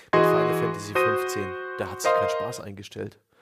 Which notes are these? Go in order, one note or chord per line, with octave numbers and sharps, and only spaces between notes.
E3 F#4 G#4 D#5 C6 G#6
F#4 C5 D#6 G6 A#6 D#7
A#4 C5 D#5 F5 C6